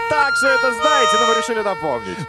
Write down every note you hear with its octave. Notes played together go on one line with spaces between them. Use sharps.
F6
D#5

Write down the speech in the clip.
так все это знаете, но мы решили напомнить.